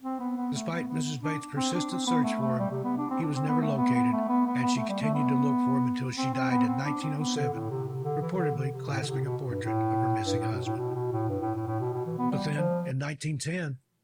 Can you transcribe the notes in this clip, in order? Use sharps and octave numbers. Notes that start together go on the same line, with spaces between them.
C4
B3
B3
A3
B3
B3
D4
C4
D4
C4
B3
A3
A3
G3
C3
B3
D4
C4
D4
C4
B3
A3
B3
B3
A3
B3
B3
B3
A3
G3
A3
B3
C4
C4
B3
C4
D4
C4
B3
D3
A2
C3
C3
D3
E3
E3
D3
D3
C3
A2
D3
C3
B2
G2
A2
G2
A2
B2
A2
B2
B2
A2
G2
A2
A2
A2
B2
B2
E3
B3
G3
F3